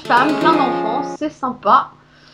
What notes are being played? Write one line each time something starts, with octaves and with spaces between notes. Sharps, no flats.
A3
G#3
C#4
F3
G#3